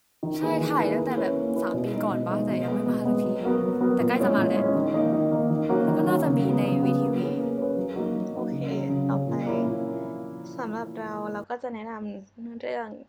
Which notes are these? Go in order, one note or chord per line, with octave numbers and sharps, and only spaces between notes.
D#3
A#3 E4 G#4 B4
D#3
A#3 E4 G#4 B4
A#3
C#4 E4 B4
A#3
C#4 E4 B4
B2
G#3 D#4
B2
G#3 D#4
B2
G#3 B3
B2
G#3 B3
F#3
B3 F#4 A#4
F#3
B3 F#4 A#4
A#2
G#3 C#4 E4
A#2
G#3 C#4 E4
D#3
A#3 D#4
D#3
A#3 D#4
D#3
F#3 A#3 C#4 F#4
D#3
F#3 A#3 C#4 F#4
C#3
F#3 B3
C#3
F#3 B3
A#3
C#4 G#4 B4
A#3
C#4 G#4 B4
F#3
A#3 D#4 F#4
F#3
A#3 D#4 F#4
C#3
F#3 C#4 G#4
C#3
F#3 C#4 G#4
A#2
A#3 C#4 E4
A#2